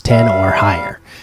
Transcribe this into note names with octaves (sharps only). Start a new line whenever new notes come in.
G3 E5 F5